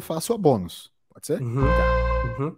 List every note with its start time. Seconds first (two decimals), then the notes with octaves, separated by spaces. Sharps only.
1.62 A#1 C5